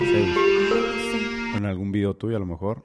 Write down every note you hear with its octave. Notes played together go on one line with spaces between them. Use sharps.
G3 F4
F3
G3
G4
C4
A#3 A#4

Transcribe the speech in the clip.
Zeus. Ay, no sé. En algún video tuyo a lo mejor.